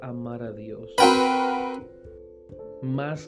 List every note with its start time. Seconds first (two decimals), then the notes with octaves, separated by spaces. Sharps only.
0.98 C4 F#4 A#4 B4 G5 B5